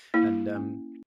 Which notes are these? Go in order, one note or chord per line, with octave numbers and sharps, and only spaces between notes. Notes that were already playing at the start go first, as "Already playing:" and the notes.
A#3 E4
C#4